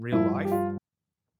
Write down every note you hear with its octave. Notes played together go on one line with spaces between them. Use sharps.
G2 F3 E4
G4
F4